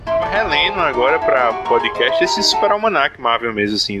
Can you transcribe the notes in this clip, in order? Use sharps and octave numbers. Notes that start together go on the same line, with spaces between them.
E4 C6
A4 D5 D6
F#4 D#6
A4 C5 D#5
G#4
B4 D5
D#4 D6
F#4 A4
E4
G4 B4 D#5
F#4 C#6
A#4 D5 C#6
G#4 C6
C5 D#5
E4 B5
G4 A#4
D#4
F#4 A4